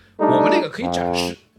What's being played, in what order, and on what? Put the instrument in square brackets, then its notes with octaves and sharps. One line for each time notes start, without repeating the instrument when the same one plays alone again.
[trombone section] G3 A3 D4 D#4
F2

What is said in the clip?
我们那个可以展示，